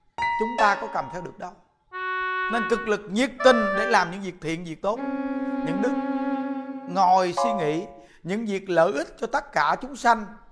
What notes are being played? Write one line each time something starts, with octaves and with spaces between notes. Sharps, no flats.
A#5 B6
C#4 C#5 A5
F#4
D5 E5
G4
C4 C#4
C#5 F5 G#5 B5 C6 D6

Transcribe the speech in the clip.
chúng ta có cầm theo được đâu. Nên cực lực nhiệt tình để làm những việc thiện, việc tốt. Những đức ngồi suy nghĩ, những việc lợi ích cho tất cả chúng sanh